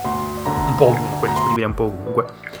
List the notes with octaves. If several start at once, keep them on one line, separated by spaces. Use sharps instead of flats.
D2 C6
D3 A#5
D3 G#5
D2 A#5
C6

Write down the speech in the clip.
un po' ovunque, disponibile un po' ovunque.